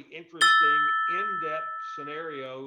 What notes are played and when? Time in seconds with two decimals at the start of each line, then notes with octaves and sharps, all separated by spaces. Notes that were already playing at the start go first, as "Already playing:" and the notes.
0.41 E6 A6 G7